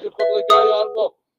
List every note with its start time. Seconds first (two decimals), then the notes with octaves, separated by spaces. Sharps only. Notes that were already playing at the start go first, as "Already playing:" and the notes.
0.19 B4 E5
0.50 G#4 B4 F#5 D#6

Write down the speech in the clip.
że podlegają albo